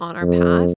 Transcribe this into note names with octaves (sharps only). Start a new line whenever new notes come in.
F2